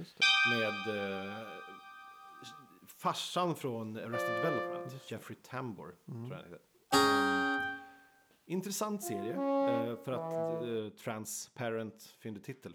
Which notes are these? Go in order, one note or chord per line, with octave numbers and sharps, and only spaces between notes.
G5 D6 D#6 G6
F3 D5
C#4 G#4 G5 A#5
F4
C#4
E3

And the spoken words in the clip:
Med uh, farsan från Arrested Development. Jeffrey Tambor. Mm. Tror jag han heter. Ehm, intressant serie. eh, för att Transparent fynd titel.